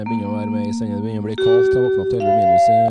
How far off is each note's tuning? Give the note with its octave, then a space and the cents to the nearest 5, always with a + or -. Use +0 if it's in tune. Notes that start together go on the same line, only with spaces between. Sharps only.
A#3 -20
G4 -45
F5 -30